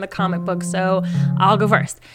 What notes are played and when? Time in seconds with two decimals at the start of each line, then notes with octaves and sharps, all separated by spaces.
0.18 F3
1.14 C#3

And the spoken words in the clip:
the comic book. So I'll go first.